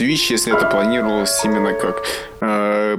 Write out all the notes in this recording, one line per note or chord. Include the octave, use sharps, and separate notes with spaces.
F4
G4 G#4 D#5 E5 B5 F6
C#5
A4 A#5
D6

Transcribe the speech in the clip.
Switch, если это планировалось именно как э,